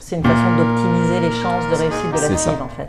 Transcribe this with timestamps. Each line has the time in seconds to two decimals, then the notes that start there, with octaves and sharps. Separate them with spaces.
0.24 A#2 G4 A#4
1.91 D#4 G#4
2.12 A#3 D#4 G4
2.33 D#4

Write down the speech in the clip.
C'est une façon d'optimiser les chances de réussite de la FIV en fait.